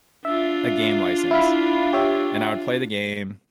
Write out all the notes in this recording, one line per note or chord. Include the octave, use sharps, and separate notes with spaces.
D4 F4 E5
E4 F5 B5
G4 C#5 E5